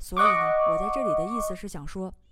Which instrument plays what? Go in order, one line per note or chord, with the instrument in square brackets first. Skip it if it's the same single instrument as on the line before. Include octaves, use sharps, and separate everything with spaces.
[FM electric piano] D#5 F#5 C#6 D6